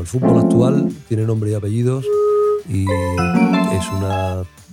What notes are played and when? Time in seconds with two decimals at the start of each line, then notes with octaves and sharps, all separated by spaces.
0.22 F3 G#3 A3 C4 C#4 F4
2.03 G#4
2.87 A4 C5 B5
3.17 F3 F#5 E6 F#6 D#7
3.34 F#3 A3 A#3 C#4 D7
3.53 E5 A5 C6
4.10 E5 G#5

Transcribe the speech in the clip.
El fútbol actual tiene nombre y apellidos y es una